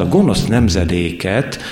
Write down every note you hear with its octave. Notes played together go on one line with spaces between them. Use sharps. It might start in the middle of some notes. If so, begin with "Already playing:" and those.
Already playing: C#3
F#3
C#3
E2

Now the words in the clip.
a gonosz nemzedéket